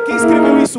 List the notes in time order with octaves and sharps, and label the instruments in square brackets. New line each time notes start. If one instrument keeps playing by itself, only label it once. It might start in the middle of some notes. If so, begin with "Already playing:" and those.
Already playing: [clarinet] A#4
[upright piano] A#3
E4
D#4
C#4